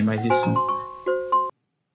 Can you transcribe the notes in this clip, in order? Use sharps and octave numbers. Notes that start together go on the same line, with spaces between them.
F#5
F#4 C5 G#5
A#5
C6
C#6
F#4 C5
C6